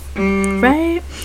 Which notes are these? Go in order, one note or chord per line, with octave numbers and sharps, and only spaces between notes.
G3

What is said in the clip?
right?